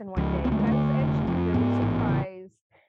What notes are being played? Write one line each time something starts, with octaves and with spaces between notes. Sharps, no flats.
C#2 F3
D2 B3
A3
G#3
D3 A3
F1
F2
G#2 B3
A1
C#3